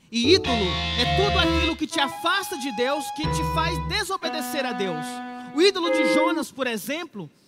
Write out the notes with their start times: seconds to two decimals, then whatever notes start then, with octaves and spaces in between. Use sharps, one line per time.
0.24 F#2 D#4 F#4 A4
0.45 D#2 E3 C5 F5 G#5 A#5 C#6
1.03 D2 F5 A6 C#7
1.40 E4
1.92 E4
2.12 G#5
3.24 C#2 D#3 E3 B4
4.22 B3
5.85 D#4 E4 G#4 C5 A#5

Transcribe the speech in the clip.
E ídolo é tudo aquilo que te afasta de Deus, que te faz desobedecer a Deus. O ídolo de Jonas, por exemplo,